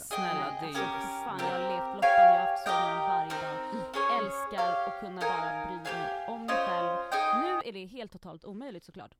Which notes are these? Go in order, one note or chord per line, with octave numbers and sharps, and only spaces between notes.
G#4 D#5 G5
C#4 G4 A#4
C4 G4 A#4
G4 C#5 F5 G#5
G4 A#4 D#5 G5
C4 D#4 A#4
C#4 G#4 C#5
G4 C#5 F5
D#4 A#4 F5 G#5
G4 C#5 F5 G#5
C#4 F4 C5 D#5
D#4 G#4 D#5 G5